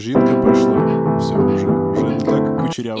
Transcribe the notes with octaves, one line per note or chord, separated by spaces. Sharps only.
B2 G3 C4 E4
B2 G3 C4 E4
C3 E3 A3
C3 E3 A3
G2 E3 G3 B3
G2 E3 G3 B3
D3 A3 C4 E4
D3 A3 C4 E4
E3